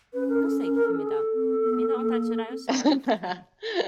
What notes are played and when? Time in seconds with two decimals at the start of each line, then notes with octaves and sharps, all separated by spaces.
0.13 C#4 B4
0.29 A#4
0.44 A4
0.59 A#4
0.74 A#4
0.85 A4
0.96 G#4
1.07 A4
1.34 C4
1.64 B3
1.94 A#3
2.50 C4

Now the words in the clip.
Não sei o que, que me dá. Me dá vontade de chorar, eu choro.